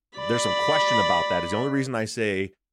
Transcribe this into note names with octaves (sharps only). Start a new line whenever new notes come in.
D5 B5